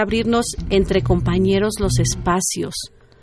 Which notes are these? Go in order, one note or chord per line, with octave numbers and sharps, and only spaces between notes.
D#3
E3
D#3
D3
B2
A#2
A2
B2
F3
F#3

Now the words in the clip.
abrirnos entre compañeros los espacios